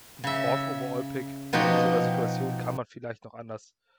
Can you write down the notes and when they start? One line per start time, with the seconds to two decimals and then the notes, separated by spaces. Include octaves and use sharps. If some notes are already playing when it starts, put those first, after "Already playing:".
0.24 C#3 E5
1.53 B2 F3 D#4 F#4 G4